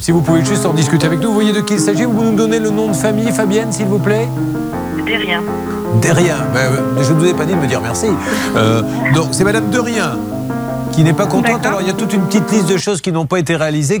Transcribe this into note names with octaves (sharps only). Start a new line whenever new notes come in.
F2
C3
G#3
D3
D3
C4
C4
G#3
G#3
D#3
C3
D#2
D#3
D#3
D#2
C3
C3
C3
C2
C2
C3
C2
C2
D#3
A#3
F2
D#3
G#3
G#3
F2
G#3
F3
D2
D2
C3
G#3
C4
C4
G#3
F2
F2
F2
F2
G2
C4
G#3
D#3
C3
C3
C2
D#3
G#2
A#3
A#3
G#2
C3
A#3
C3
A#3
D3
D#2
D#2
D#2
G3
A#3
G3
A#3
G3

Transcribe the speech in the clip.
Si vous pouvez juste en discuter avec nous, vous voyez de qui il s'agit Vous nous donnez le nom de famille, Fabienne, s'il vous plaît? Derrien. Derrien. Ben, euh, je ne vous ai pas dit de me dire merci. Euh, donc, c'est Madame Derrien. Qui n'est pas contente. Alors, il y a toute une petite liste de choses qui n'ont pas été réalisées,